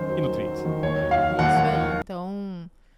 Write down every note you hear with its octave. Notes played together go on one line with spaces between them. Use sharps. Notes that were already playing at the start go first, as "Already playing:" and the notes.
Already playing: F#2 D#3 C5
F#3
F#3
F#3
D#3
D#2 C#5
F#3
F5
F#3
D#2 F#5
D#2
D#3